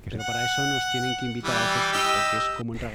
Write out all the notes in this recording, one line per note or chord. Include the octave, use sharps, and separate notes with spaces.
F#5
E3 G3
G4 D#5 E6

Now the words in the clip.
Que Pero se- para eso nos tienen que invitar al festi, porque es como entrar